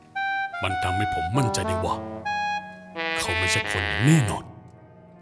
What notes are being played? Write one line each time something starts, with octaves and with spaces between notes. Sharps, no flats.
G5
F5
F#5
G3
A3
A2
G#5
E3
A3
G#2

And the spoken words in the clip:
มันทำให้ผมมั่นใจได้ว่าเขาไม่ใช่คนอย่างแน่นอน